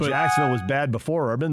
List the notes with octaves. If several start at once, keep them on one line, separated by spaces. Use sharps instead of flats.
F#5 G#5 D#6